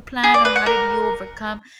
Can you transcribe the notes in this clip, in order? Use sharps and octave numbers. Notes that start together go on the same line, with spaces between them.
G#4
D5
B4
F#5
A#4